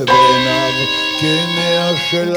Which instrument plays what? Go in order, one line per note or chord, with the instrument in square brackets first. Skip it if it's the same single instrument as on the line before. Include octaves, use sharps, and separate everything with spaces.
[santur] C5 B5 [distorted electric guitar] C#5 C6